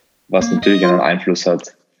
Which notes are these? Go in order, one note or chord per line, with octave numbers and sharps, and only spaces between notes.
A#3
D#5
F4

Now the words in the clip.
was natürlich einen Einfluss hat.